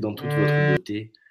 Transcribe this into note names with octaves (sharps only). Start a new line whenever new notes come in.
D3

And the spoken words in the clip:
dans toute votre beauté,